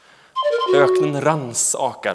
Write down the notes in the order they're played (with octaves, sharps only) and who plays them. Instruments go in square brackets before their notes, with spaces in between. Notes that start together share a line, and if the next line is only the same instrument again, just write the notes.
[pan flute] C6
D5
A#4
C6
F#4